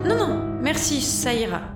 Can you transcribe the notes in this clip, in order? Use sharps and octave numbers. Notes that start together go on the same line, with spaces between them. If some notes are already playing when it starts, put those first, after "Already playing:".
Already playing: G#2 D#3 F#4
E4
E4
D#3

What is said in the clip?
Non, non, merci, ça ira.